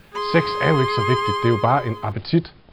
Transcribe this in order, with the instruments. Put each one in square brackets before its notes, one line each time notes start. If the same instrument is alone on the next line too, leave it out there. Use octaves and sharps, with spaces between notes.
[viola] G#4 C6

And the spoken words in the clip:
sex er jo ikke så vigtigt, det er jo bare en appetit.